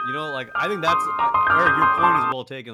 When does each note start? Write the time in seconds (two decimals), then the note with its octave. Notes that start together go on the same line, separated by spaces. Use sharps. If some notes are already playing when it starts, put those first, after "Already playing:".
Already playing: D#6 G6
0.55 D6 F6
0.87 C6 D#6
1.19 A#5 D6
1.34 C6 D#6
1.47 G6
1.50 D6 F6
1.66 D#6 G6
1.82 C6 D#6
1.98 D6
2.03 A5 C6
2.15 D#6